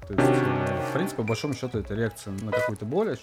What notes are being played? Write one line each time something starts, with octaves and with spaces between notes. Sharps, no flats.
C3 D#3 C#4 D4 F#4 G4
D7
B4 D#5 B5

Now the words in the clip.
То есть, э, в принципе, по большому счету, это реакция на какую-то боль, а в